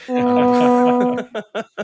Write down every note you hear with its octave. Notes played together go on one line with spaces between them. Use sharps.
B3